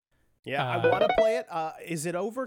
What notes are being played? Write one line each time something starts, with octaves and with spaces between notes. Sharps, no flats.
B4
F#5
D#5
F#5
E5